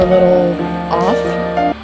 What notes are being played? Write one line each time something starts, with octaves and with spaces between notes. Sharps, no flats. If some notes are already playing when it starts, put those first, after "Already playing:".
Already playing: F3 A#3 D#5 F5
F#5
D4
F3
A#3 D#5
D5
F3 D#5
D4 F5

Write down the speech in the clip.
a little off.